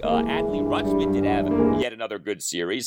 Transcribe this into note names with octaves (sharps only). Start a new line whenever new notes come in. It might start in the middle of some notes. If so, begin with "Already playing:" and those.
A#3
E3 G#3
E3
G2
E3
G2 G3
G2
E3
G2
A#3
E3 G#3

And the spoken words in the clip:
Uh, Adley Rutschman did have yet another good series.